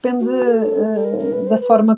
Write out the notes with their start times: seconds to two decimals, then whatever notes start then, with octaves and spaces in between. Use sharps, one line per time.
0.20 F#4
0.48 A4
0.94 A4
1.04 A#4
1.19 A#4
1.33 B4
1.47 C5
1.61 B4